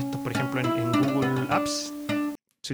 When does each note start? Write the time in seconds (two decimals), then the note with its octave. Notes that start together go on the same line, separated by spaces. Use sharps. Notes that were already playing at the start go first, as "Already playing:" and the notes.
Already playing: C#4
0.35 C#4
0.64 E4
0.93 D4
1.03 C#4
1.08 D4
1.22 B3
1.36 C#4
1.51 D4
2.09 D4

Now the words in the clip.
estos, por ejemplo, en, Google Apps. Si